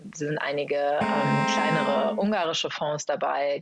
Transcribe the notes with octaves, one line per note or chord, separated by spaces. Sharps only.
G#3 A3 C4 A#5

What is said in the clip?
sind einige ähm, kleinere ungarische Fonds dabei.